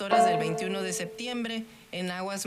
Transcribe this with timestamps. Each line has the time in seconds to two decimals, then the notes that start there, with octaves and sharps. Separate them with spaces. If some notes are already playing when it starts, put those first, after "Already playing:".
0.11 A3 F5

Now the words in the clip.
horas del 21 de septiembre en aguas